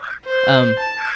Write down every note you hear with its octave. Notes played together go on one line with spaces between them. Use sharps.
C5
A5